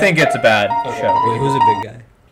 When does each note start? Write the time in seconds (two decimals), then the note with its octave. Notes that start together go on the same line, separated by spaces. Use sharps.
0.20 E5
0.26 F5
0.70 A#5
1.08 A#5
1.16 B5
1.61 A#5